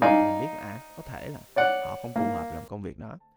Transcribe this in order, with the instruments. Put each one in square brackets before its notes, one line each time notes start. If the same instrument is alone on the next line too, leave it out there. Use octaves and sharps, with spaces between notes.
[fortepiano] D#4 D5 F5 G#5
C#5 D5 F#5
A#3